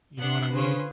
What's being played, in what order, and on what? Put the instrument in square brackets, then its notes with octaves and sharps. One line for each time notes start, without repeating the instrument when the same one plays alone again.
[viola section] B3 D4 [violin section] F#5 C7
[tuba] D3 [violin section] C#4 F4 C5 [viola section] G#4 [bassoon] B4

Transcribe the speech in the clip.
You know what I mean?